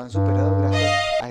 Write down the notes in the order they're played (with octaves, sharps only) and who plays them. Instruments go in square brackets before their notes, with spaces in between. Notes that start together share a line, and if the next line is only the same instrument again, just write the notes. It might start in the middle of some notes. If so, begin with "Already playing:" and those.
[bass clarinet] G2
[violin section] D#5 F5